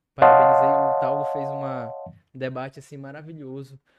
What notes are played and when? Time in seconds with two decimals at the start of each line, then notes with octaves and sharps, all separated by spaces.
0.22 C#5 D#5 F5 F#5 A5 C6